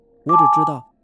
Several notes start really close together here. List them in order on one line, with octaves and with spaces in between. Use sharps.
D6 A5 G#5